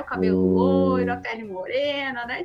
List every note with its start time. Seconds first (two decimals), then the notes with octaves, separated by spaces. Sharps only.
0.15 F#2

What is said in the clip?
O cabelo loiro, a pele morena, né?